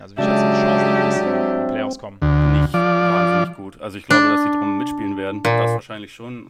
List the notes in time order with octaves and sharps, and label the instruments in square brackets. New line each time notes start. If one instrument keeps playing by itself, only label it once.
[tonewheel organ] C#3 A5 [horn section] F#3 D4 E5 [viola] G#3 G4
[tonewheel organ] C4
[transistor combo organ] D2
F3 D5
[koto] D4
A#2